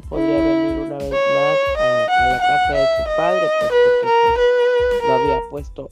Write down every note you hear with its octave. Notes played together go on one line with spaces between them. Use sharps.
E4
C#5
D#5
F#5
F#5
E5
D#5
B4
A#4
B4
A#4